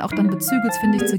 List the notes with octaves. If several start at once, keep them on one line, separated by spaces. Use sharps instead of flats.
F#3 D#4 E4
D#3 C#5
F5
C5 A5
B3 C4
G#3 A#3 G4 G#4 D5 G#6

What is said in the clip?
auch dann Bezüge zu finde ich, zur